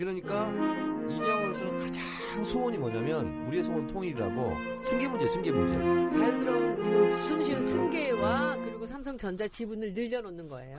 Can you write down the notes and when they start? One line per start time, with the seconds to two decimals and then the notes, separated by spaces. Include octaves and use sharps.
0.25 F3 G#3 C4 G#4
0.57 D#4
0.90 D#3 A#3
1.22 D#5
1.55 F3 C4 C5
2.21 F3 A#3 A#4
2.53 G#4
2.86 D#3 A#3 F4
3.18 D#4
3.51 D#3 A#3
4.16 F3 A#3 F4
4.49 C5
4.82 F3 C4 C5
5.14 A#4
5.46 F3 C4 G#4
5.79 F4
6.12 D#3 C4 D#4
6.44 F4
6.77 F3 G#3 C4 G#4
7.43 F3 G#3 C4
7.75 A#4
8.08 F3 A#3 C5
8.41 C5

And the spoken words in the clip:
그러니까 이재용으로서는 가장 가장 소원이 뭐냐면 우리의 소원 통일이라고 승계 문제, 승계 문제. 자연스러운 지금 순시은 그러니까. 승계와 그리고 삼성전자 지분을 늘려놓는 거예요.